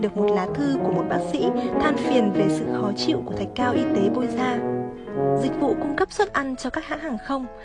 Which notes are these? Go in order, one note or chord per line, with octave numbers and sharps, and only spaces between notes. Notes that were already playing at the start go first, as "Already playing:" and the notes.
Already playing: F3
G#3
D#3
F3
F4
F#3 D#4
D#4
F3
A#3 B3
C#4
F#3
G#3 C#4
A#3
B3
B3 D#4
D#3 D#4
B2
B2
G#2
G#2 C#4
D#4
A#2 D#4
A#3
G#3
B2
G#3
C#3 F#3
D#4
F4
D#4
D#4